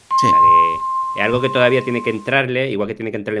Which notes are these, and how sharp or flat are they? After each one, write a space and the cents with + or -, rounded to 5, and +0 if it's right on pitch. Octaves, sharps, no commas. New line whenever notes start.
C6 +25
C6 +10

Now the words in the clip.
Sí. O sea que es algo que todavía tiene que entrarle, igual que tiene que entrarle